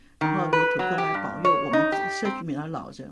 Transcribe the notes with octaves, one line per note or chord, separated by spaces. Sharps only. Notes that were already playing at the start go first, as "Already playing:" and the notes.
D#3
B4
F#3
G4
G2
C#5
D#4
G4
C4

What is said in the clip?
然后由土地公来保佑我们社区里面的老人。